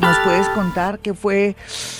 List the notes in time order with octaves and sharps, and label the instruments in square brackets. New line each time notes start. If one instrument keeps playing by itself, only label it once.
[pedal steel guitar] G4 A4 F#6 [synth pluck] B5 F6 A6